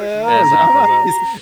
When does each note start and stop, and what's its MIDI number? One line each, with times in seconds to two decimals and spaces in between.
0.24 1.31 82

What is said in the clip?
Não, É, exato, jamais.